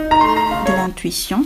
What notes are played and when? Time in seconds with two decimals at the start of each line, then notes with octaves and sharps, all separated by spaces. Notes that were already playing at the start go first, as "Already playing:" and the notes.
Already playing: D#4
0.11 A#5
0.21 A3 C6
0.36 A#5
0.51 C#3 F5
0.66 C#5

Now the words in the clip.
de l'intuition,